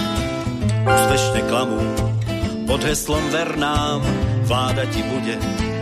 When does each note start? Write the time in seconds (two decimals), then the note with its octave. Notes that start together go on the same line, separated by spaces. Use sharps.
0.86 G4 C5 G5 C6 F6
3.82 C3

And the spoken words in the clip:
úspešne klamú pod heslom vernám vláda ti bude